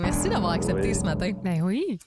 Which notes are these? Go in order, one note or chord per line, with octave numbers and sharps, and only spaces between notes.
E1 B1 G#3 D4